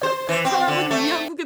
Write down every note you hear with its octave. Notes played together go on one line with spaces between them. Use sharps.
C5
E3
C4
D3
A3